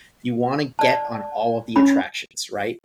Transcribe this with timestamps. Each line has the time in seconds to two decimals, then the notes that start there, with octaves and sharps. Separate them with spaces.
0.79 D5 A5
1.76 C#4 B5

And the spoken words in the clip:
you want to get on all of the attractions, right?